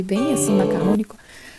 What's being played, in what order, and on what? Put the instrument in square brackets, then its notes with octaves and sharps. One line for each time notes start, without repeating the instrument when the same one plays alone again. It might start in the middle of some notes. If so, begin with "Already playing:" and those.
[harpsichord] C#4 G4 G5
[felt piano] D3
[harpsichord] C#2 E3 A3
[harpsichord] D3 [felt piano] A#3 D#4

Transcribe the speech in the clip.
bem assim macarrônico.